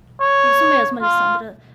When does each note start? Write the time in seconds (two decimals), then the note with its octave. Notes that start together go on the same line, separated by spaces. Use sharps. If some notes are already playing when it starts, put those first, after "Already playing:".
0.21 C#5
1.01 F4